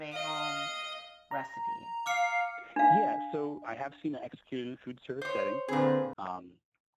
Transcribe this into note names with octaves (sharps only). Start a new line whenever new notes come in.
D#5 F5
A#5
F5 D6 F6 C#7
D4 F5
C5 C#5
A#2 D3 C4 G#4 B4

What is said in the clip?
a home recipe? Yeah, so I have seen it executed in a food service setting. Um,